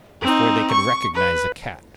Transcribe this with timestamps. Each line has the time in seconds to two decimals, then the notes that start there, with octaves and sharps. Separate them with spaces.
0.22 C4 D#4
0.71 C#6
1.15 B4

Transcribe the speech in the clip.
before they could recognize a cat.